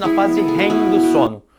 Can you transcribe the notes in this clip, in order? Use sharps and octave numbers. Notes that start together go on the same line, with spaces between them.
G#3 E4 G#4
B3
G#3 A4
G#4
B2 F#4
B2 E4 G#4
B2
B2